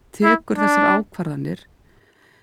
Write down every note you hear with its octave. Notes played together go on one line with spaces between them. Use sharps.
E4
D4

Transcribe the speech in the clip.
tekur þessar ákvarðanir